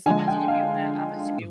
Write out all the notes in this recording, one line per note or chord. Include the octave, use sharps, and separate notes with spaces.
D3 F3 G#3 G#5
G5
F5